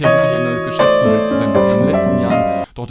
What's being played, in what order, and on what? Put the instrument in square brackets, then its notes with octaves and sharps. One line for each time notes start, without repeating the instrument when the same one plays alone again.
[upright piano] E3 [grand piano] C#5 D#5
[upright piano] F#4
F#4
[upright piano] A3 [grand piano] C5 D5
[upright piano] A3
C#4
[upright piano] G3 [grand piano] C5 D5
[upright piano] F#2
[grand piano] D5 E5
[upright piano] F#2
[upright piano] F#2 [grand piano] D#5 F5